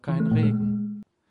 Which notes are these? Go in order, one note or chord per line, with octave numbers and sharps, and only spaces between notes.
E3
A3
A#2
G#3